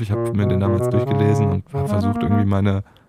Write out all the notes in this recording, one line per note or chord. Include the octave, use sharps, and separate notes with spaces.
A#2
B2
A#2
B2
B2
C#3
C#3
G#3
A#3
A#3
A#3